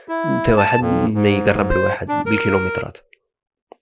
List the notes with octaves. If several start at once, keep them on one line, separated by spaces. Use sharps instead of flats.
E4
A5
F2
G#2
C5
D4
A#4